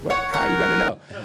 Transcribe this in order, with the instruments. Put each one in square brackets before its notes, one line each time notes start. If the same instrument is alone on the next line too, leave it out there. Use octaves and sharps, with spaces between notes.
[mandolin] C#5 F#5
[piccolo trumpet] A#4 [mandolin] C#5 F#5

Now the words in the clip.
What, how are you going to know?